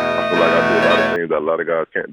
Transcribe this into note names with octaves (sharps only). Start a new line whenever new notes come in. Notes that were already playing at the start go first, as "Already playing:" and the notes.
Already playing: E2 B2 A3 D#5
E2 B2 A3
C#5
D#5
C#5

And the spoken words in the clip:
I feel like I do a lot of things that a lot of guys can't